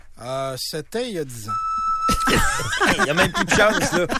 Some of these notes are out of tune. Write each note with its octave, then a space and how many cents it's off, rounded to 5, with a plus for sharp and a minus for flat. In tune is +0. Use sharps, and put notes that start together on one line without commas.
E6 -10